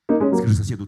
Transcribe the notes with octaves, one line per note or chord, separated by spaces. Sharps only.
A#3 D#4
G#3 C#4
F#3 A#3